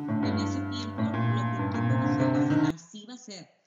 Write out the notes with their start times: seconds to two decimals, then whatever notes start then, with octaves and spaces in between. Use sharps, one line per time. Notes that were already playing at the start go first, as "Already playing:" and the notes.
Already playing: D3
0.08 A2
0.23 G2
0.98 A2
1.14 A#2
1.59 G2
1.74 A#2
1.90 C3
2.04 D3
2.20 C3
2.35 D3
2.50 D#3